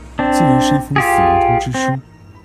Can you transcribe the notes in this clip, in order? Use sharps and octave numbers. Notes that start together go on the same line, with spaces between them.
C4 D4
F4 G4 G#4
C4